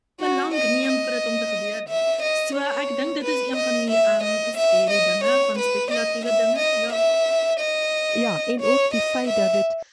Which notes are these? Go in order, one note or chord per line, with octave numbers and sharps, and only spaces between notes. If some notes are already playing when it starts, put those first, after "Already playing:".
F#4
D#5
D#5
E5
D#5
C#5
B4
D#5
E5
D#5
E5
D#5
C#5
B4
D#5
E5
D#5
E5
D#5
C#5
D#5
E5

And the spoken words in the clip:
te lank neem vir dit om te gebeur nie. So ek dink dit is een van die um scary dinge van spekulatiewe dinge. Ja. Ja, en ook die feit dat dit